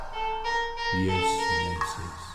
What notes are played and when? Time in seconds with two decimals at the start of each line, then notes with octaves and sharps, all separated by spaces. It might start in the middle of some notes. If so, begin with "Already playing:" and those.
0.13 A4
0.44 A#4
0.77 A#4
1.08 A4
1.39 A#4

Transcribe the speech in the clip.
diez meses.